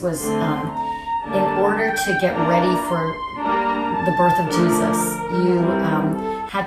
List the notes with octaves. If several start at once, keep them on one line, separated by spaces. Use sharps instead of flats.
D3 A3 C4 C6
A#5
D3 G3 A#3 D4 A5
G5
E3 A#3 D4 A#5
C6
G3 A#3 D4 A#5
A5
D3 F3 A3 D4 A#4
E3 G3 C4
A4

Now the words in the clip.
was um, in order to get ready for the birth of Jesus, you um, had